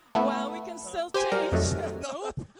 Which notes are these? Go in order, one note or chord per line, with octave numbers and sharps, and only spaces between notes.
A3 B3 E4
G4 C5 G#5
G3 A#4
F2 D#3 F#3 A3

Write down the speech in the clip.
well, we can still change. no, nope.